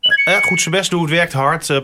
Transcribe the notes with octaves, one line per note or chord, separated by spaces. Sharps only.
F#7
G#6
C#7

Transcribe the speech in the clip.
goed zijn best doet, werkt hard...